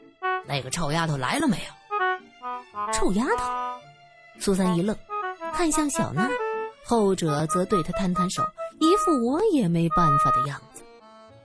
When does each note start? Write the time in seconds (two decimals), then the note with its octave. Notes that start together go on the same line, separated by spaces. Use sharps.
0.23 F#4
1.91 G#4
1.99 F#4
2.43 B3
2.75 G#3
2.87 A3
3.31 B3
4.63 A3
5.10 G#4
5.22 F#4
5.41 E4
5.51 D#4
5.73 D#4
5.95 E4
6.17 F#4
6.28 B4
6.39 A4
7.27 G#4
7.49 D#5
7.71 D#5
7.93 E5
8.15 D#5
8.37 D#5
8.59 E5
8.82 D#5
9.91 D#5